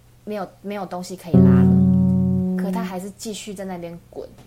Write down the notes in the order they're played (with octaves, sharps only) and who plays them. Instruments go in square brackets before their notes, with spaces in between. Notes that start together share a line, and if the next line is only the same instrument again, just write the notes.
[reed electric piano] F#2 C3 [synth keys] F#3